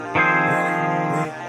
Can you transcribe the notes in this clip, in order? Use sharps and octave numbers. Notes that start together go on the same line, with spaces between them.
D#3 F3 C4 G#4 C5